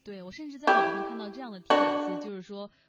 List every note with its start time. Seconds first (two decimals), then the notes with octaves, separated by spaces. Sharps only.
0.67 E4 G4
1.70 D4 F#4